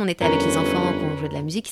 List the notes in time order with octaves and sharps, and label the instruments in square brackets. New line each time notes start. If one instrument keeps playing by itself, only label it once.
[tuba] G1 [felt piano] F2 A#4 A#5 [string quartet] C#4 B4